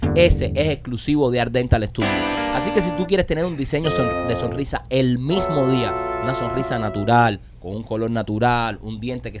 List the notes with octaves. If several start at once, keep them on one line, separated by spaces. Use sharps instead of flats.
E2 G2 D3 A#3
B3 C4 D4 E4 B4
A#3
F2 D#5
F#3 B3 F4 A4 C#5 E5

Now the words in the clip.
Ese es exclusivo de Art Dental Studio. Así que si tú quieres tener un diseño de sonrisa el mismo día, una sonrisa natural, con un color natural, un diente que